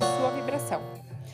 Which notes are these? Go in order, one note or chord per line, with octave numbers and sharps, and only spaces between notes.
A#2 C#5 F#5